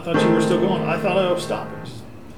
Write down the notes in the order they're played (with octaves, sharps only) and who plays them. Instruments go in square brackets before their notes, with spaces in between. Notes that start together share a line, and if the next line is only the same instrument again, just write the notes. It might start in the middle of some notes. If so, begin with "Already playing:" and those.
[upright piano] D#3 G#3 A3 C4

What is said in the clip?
thought you were still going. I thought I was stopping." Just